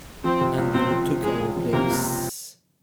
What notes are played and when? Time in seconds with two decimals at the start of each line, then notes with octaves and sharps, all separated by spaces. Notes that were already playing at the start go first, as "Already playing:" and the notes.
0.24 F3 C4 C5
0.41 C3
0.58 C#2
0.73 C#2 C4 C5
0.91 F3
1.06 C3
1.23 C#2 G#3 G#4
1.40 C#2
1.56 F3
1.73 C3 A#3 A#4
1.90 C#2